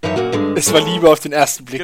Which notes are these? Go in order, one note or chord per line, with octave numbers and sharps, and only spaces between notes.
F#2 E3 F3 D#4 C#5 E5
F#2 A#2 A#3 F#4
G2 D3 G#3
D#2 G#3 A4 C#5